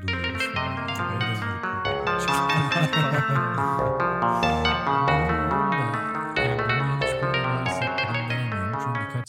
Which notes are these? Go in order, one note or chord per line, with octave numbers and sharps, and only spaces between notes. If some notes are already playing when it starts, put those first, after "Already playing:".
Already playing: D#4
A#4
C4
A#4
A3
C5
C3 D#5
A#3
F5
F3
D#4 F#5
A#3
F#3
C#2 F#5
F3 A5
C#3 A5
D#4 A5
C4 A5
A3 A#5
A3
F3
C#3
C2
F3
A#2
D#2 A5
F3 F#5
C#3
D#2 F#4
A3
C#3
D#4
A3
D#3
C#2 F#4
A3
F#4
C#3
C2 A4
F3
A#4
C3
F#2 C#5
C5
F#3
C5
D#3
C#5
C#4 D#5
A3
C#3
C#4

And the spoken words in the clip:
duyuyoruz falan. E, Böyle Evet. yani komik açıklamalar falan. yani. Bunları duyuyorum da yani bunların hiçbirine maalesef prim veremiyorum. Çünkü birkaç